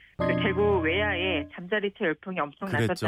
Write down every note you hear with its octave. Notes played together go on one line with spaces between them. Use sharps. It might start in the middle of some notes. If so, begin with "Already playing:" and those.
F2 B2 D4 D#5 C6 G#6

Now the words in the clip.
그 대구 외야에 잠자리채 열풍이 엄청 그랬죠.